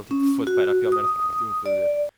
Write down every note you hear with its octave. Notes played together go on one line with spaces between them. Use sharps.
C#4
F#4
D#6
D5